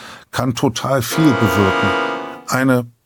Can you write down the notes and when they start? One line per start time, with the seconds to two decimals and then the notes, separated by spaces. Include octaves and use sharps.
1.12 C#3 E3 F3 A#3 B3